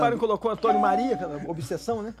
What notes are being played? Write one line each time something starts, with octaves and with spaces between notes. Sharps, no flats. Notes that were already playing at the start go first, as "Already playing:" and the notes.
C#4 D4 D5 F#5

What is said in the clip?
pai não colocou Antônio Maria, aquela obsessão, né?